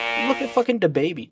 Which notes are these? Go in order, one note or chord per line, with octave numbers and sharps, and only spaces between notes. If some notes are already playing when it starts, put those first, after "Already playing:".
Already playing: A#2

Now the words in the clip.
look at fucking DaBaby.